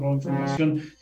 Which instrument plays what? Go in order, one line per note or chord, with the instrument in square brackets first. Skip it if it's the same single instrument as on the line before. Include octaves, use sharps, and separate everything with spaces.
[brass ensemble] C#3 [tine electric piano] F3